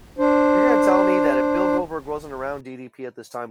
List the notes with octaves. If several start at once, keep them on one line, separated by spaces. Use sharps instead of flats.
D4 C5